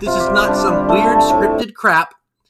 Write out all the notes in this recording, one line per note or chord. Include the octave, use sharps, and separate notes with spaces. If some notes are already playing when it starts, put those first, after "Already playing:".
C3 F4
G4
G3
G3 D4
G3
A3 A4
A3
A2